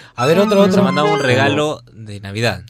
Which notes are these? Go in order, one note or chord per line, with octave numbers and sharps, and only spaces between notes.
E6
A3
D#6
F#3
F#3
C6
G#4
G6
A2
G#2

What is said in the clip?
A ver, otro, Nos ha otro. mandado un regalo de Navidad.